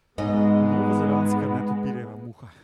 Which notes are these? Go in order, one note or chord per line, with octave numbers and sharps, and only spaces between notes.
G#2 G#3 B3 D#5